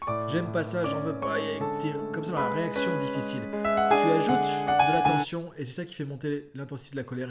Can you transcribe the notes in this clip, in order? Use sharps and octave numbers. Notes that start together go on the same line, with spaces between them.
C#6
A2 D5 D6
A2
C#4 D5 D6
G#3 C#5 C#6
D3 A4 A5
A3
G#3 B4 B5
C#4 B4 B5
G#3
G#3
E5
F#5
D4 G#4 G#5
D3 F#5
D4 F#5
G#5
F#5
D3 G#5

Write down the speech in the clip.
j'aime pas ça, j'en veux pas, et comme ça la réaction difficile, tu ajoutes de la tension et c'est ça qui fait monter l'intensité de la colère